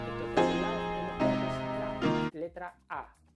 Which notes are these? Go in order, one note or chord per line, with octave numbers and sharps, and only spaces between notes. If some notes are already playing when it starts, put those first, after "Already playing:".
Already playing: A#2 G#3 F4
F3 C4 D#4 G#4 C5
C3 G#3 D#4
D#3 A#3 F4